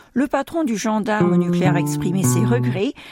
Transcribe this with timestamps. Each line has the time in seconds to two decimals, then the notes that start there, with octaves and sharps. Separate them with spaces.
1.20 F3
1.65 D3
2.24 B2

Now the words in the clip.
Le patron du gendarme nucléaire a exprimé ses regrets,